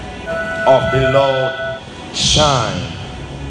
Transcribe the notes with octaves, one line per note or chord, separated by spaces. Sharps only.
E5 F#6